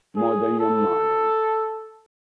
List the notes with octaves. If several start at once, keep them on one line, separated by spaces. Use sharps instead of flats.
G#4
A4